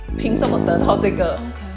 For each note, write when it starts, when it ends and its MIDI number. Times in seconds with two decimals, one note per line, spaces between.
0.12 1.28 32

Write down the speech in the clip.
凭什么得到这个。